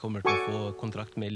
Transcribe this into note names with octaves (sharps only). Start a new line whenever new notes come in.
F#4 A4 G#5 C#6 D6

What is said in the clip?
kommer til å få kontrakt med